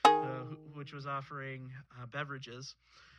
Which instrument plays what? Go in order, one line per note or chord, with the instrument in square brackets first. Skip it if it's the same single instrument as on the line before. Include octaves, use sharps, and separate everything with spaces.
[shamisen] D#3 G#4